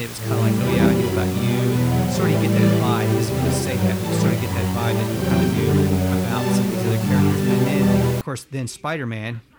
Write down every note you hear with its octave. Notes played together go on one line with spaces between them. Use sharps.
A2 G3
E2 C3 E3 G3 B5
F#2 F#3 B5
B2 G3 D5
E2 B2 F#3 B4
A2 E3 G3 C5
A2 E3 G3 D5
A2 G3
E2 C3 G3
G2 F#3 G5
A2 E3 G3 A5
F#2 F#3 B5
A2 G3 A5
E2 C3 F#3 G5
F#2 D3 G3
F#2 F#3
B2 G3 A5
A2
F#3
G2 D3 G3 A5
B2 G3 A5
E2 B2 G3 A5